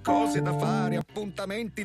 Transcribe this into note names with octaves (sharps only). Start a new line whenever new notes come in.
D4 F5 A5
D3
A3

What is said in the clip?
cose da fare, appuntamenti